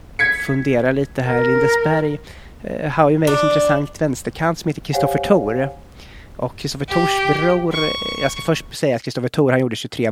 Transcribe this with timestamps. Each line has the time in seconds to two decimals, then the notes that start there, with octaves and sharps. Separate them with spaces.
0.19 G#6 B6 C#7
1.27 A#4
3.27 D4
4.93 G4 C5 C#5 F5 F#5 G#5
6.89 G4
7.72 C#6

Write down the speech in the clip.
fundera lite här. Lindesberg Eh, har ju en väldigt intressant vänsterkant som heter Kristoffer Thor. Och Kristoffer Thors bror, eh, jag ska först säga att Kristoffer Thor, han gjorde 23